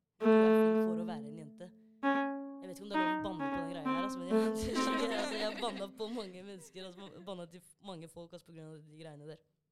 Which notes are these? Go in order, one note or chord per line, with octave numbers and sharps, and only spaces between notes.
A3
C#4
D#4
C#4
C4
A3
C4